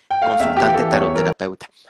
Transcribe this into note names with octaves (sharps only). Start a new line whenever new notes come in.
G5
A3 F5
E2 E5
E3 G4
E3 A4
E2 C#5
E3
A#4